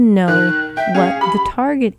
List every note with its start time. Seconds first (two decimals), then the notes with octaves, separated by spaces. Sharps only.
0.28 D#3 F#6
0.77 E5 G5
0.95 C#4 G#4 F5
1.21 G4 B5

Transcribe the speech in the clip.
know what the target